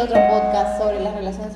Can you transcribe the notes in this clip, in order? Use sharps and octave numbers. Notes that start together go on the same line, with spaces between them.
G#3 D#5 F#5